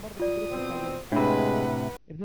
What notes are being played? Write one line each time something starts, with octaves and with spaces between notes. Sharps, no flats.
F4 D5 D#6
B2 C4
A2 C3 G#3 D4 B4 F#5 B5